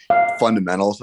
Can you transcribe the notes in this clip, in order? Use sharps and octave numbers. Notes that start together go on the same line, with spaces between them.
F5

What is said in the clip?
fundamentals.